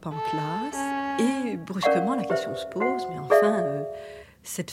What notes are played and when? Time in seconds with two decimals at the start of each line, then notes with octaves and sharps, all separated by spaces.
0.15 A4
0.76 C#4
1.83 C#4 A#4 D5 F5 F#5 C#6
2.30 G4 B4 C5 E5
2.80 F#4 C5 F#5
3.30 G#4 A4 D5 E5 F5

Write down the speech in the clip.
pas en classe. Et brusquement, la question se pose, mais enfin, cette